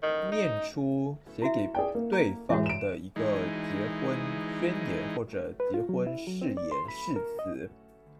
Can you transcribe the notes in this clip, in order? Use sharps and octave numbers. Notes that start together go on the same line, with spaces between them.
D#3
D#4
E4 F#4 E5
G#4 D5 G5
A#3
D5 A#5
E3 G#3 F#4 C#5 E5
D7 E7
E3 G#3 D#4
B4
F4
F#3
E4
F#3
C4
D5
C6
B5
A#4
D#5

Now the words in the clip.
念出写给对方的一个结婚宣言或者结婚誓言誓词。